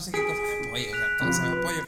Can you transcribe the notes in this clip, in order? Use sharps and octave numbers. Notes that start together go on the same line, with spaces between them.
G#4 B6 D7
F#6 B6 F7
C3 F3 B5
B4